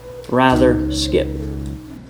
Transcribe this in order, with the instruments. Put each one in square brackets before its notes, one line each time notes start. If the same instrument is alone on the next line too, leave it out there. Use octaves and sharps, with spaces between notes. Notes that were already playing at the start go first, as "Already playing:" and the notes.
[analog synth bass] C#2 [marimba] D#4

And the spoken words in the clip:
rather skip.